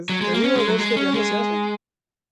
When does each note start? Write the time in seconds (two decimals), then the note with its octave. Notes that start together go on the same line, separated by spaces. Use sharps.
0.09 F#3
0.21 G#3
0.34 A#3
0.44 C#4
0.56 G#3
0.68 F#3
0.79 G#3
0.96 C#4
1.14 G#3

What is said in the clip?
te digo, es que ya no se hacen.